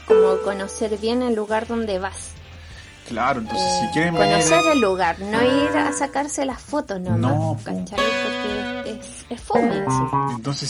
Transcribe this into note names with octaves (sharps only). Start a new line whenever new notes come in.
A4 B4
G#5
B4 F5
D#6
G2 C#3 D4 B4 G6
A2
B3 C#5
A#3
G3
C3
C#3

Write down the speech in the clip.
como conocer bien el lugar donde vas. Claro, entonces Eh, si quieren venir... conocer el lugar, no ir a sacarse las fotos nomás, No. ¿cachai? Porque es, es, es fome eso, Entonces